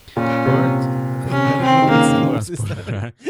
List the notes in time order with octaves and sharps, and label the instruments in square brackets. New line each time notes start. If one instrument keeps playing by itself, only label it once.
[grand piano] A#2 [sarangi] C#4
[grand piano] C3
[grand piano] C3 [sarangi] C#4
[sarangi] C4
[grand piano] D#3
[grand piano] C#3 [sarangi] A#3